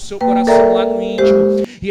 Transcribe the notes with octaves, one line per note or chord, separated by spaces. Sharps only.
A#3 B4 G5
A4 A#4 D5 E5 G5 A#5
G#3 G4 C5